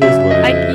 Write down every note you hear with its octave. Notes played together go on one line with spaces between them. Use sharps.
C#3 F#3 C#4 F#4 E5
D#5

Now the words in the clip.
is what it is.